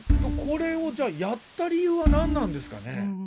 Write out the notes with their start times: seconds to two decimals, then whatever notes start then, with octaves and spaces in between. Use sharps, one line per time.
0.10 D4
2.06 D4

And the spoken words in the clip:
ここれをじゃあやった理由は何なんですかね？